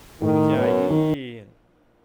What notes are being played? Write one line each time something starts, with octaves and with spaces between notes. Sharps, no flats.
A2 D#3
F#2 B3
D#3